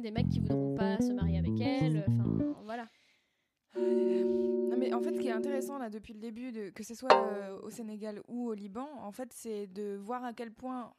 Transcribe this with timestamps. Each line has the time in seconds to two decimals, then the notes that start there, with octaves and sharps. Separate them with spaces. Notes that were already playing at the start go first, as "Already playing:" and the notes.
0.18 F1
0.50 C#3
0.81 G3
0.99 B3
1.21 E2
1.47 A2
1.65 C#4
1.81 D#3
2.07 A#2
2.25 A1
2.40 D4
3.75 A#3 F4 F#4 D5
7.10 G3 C5 A#5